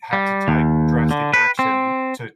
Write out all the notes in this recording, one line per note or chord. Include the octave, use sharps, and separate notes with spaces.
G3
D#2
D3
B4
C4